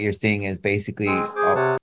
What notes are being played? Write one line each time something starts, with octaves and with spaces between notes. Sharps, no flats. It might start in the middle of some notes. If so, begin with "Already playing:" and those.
G#3 C4 G#4
G#4 C5 D6
C3 C#5 F#5 A5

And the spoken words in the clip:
you're seeing is basically oh